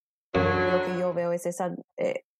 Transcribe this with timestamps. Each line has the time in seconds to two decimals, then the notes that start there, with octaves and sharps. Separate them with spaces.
0.35 F#2 D3 F#3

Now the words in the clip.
lo que yo veo es esa, eh,